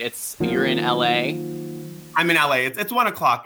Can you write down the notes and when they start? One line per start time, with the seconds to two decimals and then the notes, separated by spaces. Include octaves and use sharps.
0.40 D#3 F3 F#3 A#3